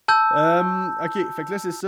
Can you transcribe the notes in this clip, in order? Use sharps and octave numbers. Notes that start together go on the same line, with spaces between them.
A5 E6 G6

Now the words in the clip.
Euh, ok, fait que là, c'est ça.